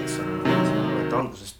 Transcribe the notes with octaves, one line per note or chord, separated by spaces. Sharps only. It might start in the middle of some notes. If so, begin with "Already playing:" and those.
Already playing: C3 D#3 F#3
C3 D#3 F#3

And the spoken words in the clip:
eks ole, noh, ma saan aru, et algusest